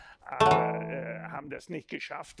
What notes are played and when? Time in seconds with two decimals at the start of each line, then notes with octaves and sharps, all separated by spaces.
0.40 A3
0.46 F#3
0.51 E3